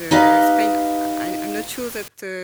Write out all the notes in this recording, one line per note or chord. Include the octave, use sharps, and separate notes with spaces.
D#4 G4 B4 D#5 F5